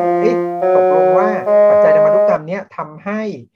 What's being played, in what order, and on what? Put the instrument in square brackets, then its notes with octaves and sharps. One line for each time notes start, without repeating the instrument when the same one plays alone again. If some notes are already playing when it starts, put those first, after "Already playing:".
Already playing: [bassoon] F3
F#3
G#3